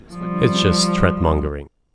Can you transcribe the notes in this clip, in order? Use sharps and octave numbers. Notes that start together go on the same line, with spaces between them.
F3 G3